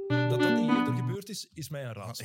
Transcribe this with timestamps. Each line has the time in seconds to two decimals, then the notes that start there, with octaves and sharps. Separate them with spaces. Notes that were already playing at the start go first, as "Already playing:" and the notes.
Already playing: G4
0.10 B2 D4
0.31 F#4
0.40 D4
0.49 A#3
0.68 B3 D4
0.88 B2